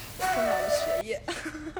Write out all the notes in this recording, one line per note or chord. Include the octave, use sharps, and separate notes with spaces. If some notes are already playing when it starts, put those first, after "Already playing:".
F#5
E5
D5
E5
D5
E5